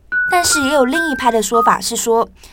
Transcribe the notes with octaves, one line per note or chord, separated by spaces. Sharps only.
F#6
F6
G6
D#6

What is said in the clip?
但是也有另一派的说法是说，